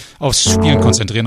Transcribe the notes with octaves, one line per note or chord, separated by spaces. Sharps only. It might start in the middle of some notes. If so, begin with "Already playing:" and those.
F#2 A3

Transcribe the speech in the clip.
aufs Spielen konzentrieren.